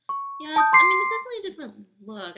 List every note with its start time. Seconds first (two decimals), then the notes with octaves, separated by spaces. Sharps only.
0.09 C#6
0.56 A5 D#6 G6
0.73 C6 D6 C7